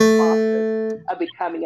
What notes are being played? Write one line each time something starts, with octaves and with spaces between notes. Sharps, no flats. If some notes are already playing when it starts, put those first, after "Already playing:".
Already playing: A3